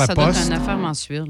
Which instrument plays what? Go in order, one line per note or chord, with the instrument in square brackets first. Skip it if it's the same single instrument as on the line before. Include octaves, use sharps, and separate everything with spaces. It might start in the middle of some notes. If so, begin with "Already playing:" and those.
[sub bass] F#1 [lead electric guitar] A2 D3 [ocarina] B3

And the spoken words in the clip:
la Ça doit poste être une affaire mensuelle.